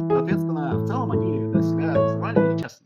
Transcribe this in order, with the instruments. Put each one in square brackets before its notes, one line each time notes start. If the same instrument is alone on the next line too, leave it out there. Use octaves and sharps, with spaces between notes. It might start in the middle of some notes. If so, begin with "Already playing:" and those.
Already playing: [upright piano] E3
G#4
E3
A2
A2
E3
A2 C#5
E3 B4